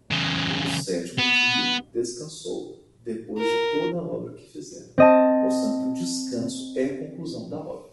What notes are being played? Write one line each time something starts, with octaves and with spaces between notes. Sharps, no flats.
C#3 E3
B3
A#4
C4 D#5 A5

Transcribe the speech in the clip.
E no sétimo dia descansou, depois de toda a obra que fizeram. Mostrando que o descanso é a conclusão da obra.